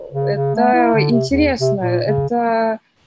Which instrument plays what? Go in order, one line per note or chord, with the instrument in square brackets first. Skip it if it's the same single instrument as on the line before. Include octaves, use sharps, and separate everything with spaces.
[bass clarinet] C#3
C#3
A3
E4
D3
C3
E2
C3
A#2
C#3